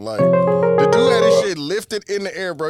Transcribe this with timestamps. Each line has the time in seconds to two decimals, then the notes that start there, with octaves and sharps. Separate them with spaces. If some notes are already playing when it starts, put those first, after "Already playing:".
0.19 C3 F3 C#5
0.33 C5
0.48 G#4
0.63 A#4
0.78 G#4
0.92 A#4
1.07 C5
1.22 C#5